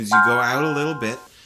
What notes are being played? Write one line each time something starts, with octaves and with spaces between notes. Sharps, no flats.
F#5 G#5 A#5 C6 F6 G6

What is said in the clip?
as you go out a little bit,